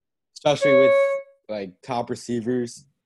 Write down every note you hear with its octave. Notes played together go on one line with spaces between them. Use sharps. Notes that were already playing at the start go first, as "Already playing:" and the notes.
C#5